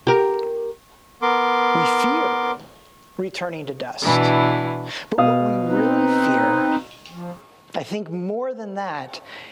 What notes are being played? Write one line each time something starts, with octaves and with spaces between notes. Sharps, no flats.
G4 A#4
B3 A#4 C6 D6
B2 E3 D4 E4
B2 F5 D#6
C4 D#4 B4
F3